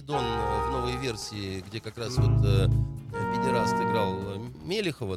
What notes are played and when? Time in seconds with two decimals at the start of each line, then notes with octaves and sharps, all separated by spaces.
0.12 C2 G4 A#4 F#5 G#5 D#6
2.17 A#1 A2 C#3
3.13 F#2 A#2 A#4